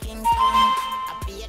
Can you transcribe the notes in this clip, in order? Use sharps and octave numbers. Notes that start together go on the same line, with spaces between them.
A#5
C6
C6